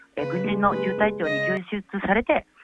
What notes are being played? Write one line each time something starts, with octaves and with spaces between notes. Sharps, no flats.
C#3 B4
G#3
G#3 B4
G#3
C#3 D#5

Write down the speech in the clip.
えー軍人の中隊長に救出されて、